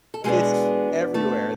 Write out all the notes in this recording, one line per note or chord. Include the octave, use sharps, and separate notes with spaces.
A4
E2 B2 G3 G#3 B3 D4 G#4
A3 A4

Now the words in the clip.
It's everywhere.